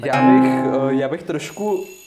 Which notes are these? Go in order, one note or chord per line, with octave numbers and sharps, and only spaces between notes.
C3 C4 E4 G#5